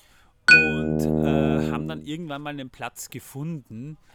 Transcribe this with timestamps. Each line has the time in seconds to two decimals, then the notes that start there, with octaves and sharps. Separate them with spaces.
0.48 D#2 F#6 D#7